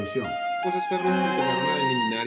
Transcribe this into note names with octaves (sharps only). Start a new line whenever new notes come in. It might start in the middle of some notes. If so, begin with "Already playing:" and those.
Already playing: D#5
F5
G#5
F#3 C4 F#4 C5
A#5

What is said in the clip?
visión. cosas fueron las que empezaron a eliminar